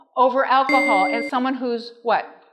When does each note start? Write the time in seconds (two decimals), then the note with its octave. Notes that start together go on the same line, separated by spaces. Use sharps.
0.69 D4 C#5 C7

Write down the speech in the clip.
over alcohol and someone who's what?